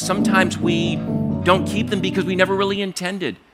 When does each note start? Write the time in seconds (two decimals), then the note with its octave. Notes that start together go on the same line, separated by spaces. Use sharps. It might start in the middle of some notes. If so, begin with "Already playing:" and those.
Already playing: A1
0.15 A2 G3 B3 D4
0.39 G2
0.62 D3 F#3 A3 E4
0.85 A1
1.08 G2 D3 A3
1.30 F#2
1.52 E3 A3 D4
1.76 B2
1.98 G3 D4